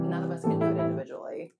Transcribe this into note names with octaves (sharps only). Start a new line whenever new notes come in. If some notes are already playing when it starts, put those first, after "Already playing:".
Already playing: C3 E3 G3
A2 E3 G3 A4
E4
E4